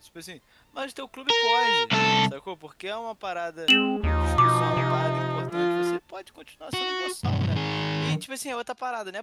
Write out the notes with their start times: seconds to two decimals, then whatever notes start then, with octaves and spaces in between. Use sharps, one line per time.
1.30 A#4
1.92 C2 A4
3.68 G#3 C4 E7 F#7
4.03 D#2 F3 D#4
4.38 B2 D6
4.77 C3
5.50 F3 F4
6.74 F#4
7.24 B1 G2
7.56 D#3 G#4